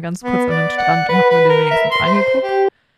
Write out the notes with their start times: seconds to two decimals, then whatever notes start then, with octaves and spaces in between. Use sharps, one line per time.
0.24 B3
0.50 D5
0.78 F#5
1.09 B4
1.30 B4
1.49 A#4
1.71 E5
1.91 C6
2.07 C5
2.43 G4